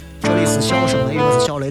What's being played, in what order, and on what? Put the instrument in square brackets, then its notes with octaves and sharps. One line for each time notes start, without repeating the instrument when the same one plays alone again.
[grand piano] A2 [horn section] D4
[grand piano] A2
[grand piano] A2 [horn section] C4
[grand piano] A2
[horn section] B3 [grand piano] E4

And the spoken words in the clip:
这里是笑声雷雨，我是小雷。